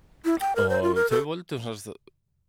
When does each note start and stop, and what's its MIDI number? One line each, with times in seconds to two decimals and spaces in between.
0.25 0.35 64
0.40 0.53 79
0.56 0.68 70
0.69 0.80 72
0.83 0.95 65
0.95 1.09 70
1.10 1.18 69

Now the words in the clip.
og þau voldu semst,